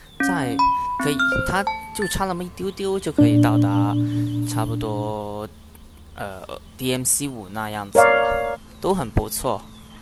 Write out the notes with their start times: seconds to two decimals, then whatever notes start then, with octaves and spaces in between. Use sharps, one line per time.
0.20 C#4
0.59 B5
1.00 C4
1.19 F6
1.32 C5
1.67 A5
2.02 A6
3.18 A#2 D4
7.95 A#4 C#5 D5 F5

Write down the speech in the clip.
再可以，它就差那么一丢丢就可以到达差不多。呃，DMC 五那样子了，都很不错，